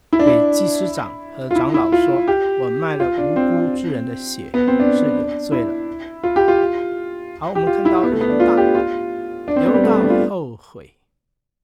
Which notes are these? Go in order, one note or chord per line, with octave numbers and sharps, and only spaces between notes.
E4
D4
E4
F4
E4
E4
F4
G4
F4
D4
C4
B3
C4
D4
E4
F4
G4
F4
G4
F4
E4
B3
A3
B3
D4
F4
G4
F4
D4
C4
B3
G3
A3
B3
D4
F4